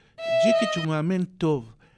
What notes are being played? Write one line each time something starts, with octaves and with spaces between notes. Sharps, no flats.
E5
D#5